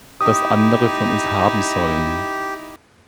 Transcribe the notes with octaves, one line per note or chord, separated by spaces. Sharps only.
D#4 E4 G4 D#6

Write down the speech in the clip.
das andere von uns haben sollen.